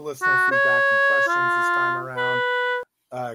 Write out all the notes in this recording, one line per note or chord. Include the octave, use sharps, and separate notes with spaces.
F#4
C#5
F4
B4